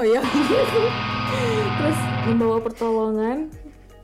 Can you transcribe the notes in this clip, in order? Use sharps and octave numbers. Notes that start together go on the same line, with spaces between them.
G#2 B2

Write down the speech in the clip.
Oh, iya. Terus membawa pertolongan.